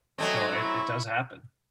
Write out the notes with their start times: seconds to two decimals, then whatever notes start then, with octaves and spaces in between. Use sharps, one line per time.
0.18 F#3 A3 C4 D#5 G#5
0.52 E4 C#6